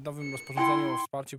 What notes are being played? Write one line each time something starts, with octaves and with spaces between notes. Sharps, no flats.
C#7
E4 G5 C6